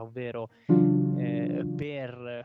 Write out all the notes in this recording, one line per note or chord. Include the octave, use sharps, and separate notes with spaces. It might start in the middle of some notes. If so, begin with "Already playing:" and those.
C#3 E3 F#3 D4 F4 F#4